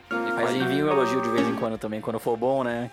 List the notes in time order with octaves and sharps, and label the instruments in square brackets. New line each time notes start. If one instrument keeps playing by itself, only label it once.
[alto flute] A#3 [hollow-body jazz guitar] C4 F4 C#5 [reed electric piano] F6
[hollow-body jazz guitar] F#3 E5 [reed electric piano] F#4 G6
[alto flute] G4 [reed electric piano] C#5 A#5 D#6
[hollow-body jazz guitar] A3 [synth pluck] C#4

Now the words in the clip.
E Mas envia um elogio de vez em quando também, quando for bom, né?